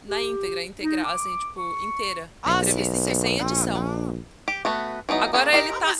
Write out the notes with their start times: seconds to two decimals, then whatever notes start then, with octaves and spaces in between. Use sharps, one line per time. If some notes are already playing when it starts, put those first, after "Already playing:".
0.08 G4
0.80 D#4
1.05 D6
1.56 C#6
2.46 B1
3.40 A#1
4.48 G4
4.65 A3 B3 F#4
5.09 E3 F#3 B3 D#4
5.33 A#3 C#4 G#4
5.53 D#4 G4 A#4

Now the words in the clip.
Na íntegra, integral, assim, tipo, inteira. A entrevista sim, sem sem ah, edição. ah. Agora ele Ah, tá.